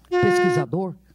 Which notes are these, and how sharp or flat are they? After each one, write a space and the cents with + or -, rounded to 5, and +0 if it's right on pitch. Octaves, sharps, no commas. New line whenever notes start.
F4 +40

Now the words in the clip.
pesquisador,